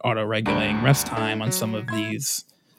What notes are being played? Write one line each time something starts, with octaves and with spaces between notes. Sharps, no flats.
D2 G2 D4 A#5 B5 D7
D4 E4 A4
F#3
E4 C6 G#6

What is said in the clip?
auto regulating rest time on some of these